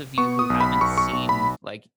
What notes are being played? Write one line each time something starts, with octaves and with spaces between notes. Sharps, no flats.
B3 C#6
D#6
B1
B5
B1 C#6
C#6
B1
B5